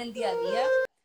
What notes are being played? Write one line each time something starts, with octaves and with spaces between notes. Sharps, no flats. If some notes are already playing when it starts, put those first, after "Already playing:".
C5
A#4
C#5
C5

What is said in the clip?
el día a día,